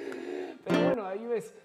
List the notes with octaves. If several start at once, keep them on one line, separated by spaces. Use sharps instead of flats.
C3 F3 D4 A4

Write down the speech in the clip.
Pero bueno, ahí ves.